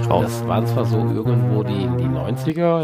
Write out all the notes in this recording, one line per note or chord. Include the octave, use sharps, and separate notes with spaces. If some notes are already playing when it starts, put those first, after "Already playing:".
Already playing: A#2
B2
B2
C3
B2
C3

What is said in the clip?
raus. Das waren zwar so irgendwo die, die 90er,